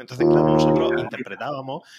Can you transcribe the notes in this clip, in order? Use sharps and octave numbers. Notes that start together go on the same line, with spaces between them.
D#2 F4